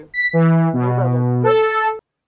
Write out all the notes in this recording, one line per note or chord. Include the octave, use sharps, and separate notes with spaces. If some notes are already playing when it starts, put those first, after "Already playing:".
B6
E3
B2
A4